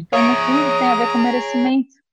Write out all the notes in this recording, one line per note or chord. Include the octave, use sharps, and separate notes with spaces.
G#4 C#5 E5 A#5 D#6 D7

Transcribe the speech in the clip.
Então, no fundo, tem a ver com merecimento.